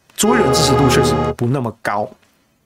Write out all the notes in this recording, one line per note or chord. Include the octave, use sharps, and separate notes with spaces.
D#2 B2 G#4